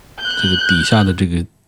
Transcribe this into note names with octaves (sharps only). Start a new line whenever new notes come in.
F#6 G6